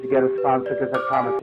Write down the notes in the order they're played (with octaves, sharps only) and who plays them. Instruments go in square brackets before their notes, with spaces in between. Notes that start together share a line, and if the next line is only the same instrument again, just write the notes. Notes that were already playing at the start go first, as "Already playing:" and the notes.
Already playing: [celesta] G4
G4
B4
D5
C5 D6 F6
F5 G#5
G4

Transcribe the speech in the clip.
to get a sponsor because I promised